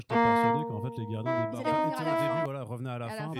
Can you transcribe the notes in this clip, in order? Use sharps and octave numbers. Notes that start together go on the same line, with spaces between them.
A#3
E4
D#4
E4